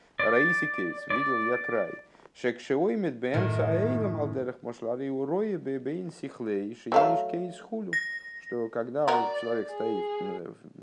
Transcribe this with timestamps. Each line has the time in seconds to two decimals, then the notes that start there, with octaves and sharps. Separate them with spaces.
0.20 D5
1.10 D5
3.34 F#2 A2 D#3
6.92 F#3 A3 F5
7.93 A#6
9.08 F#4 A#4 D5
9.70 G#4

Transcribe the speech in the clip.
ראיתי קץ, видел я край. שכשעומד באמצע העולם על דרך משל הרי רואה בעין שכלו שיש קץ כולי. Что когда он, человек стоит в